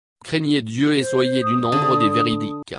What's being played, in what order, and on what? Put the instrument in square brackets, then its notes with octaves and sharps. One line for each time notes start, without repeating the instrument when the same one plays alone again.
[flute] C5
D#6
[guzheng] D3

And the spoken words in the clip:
craignez Dieu et soyez du nombre des véridiques.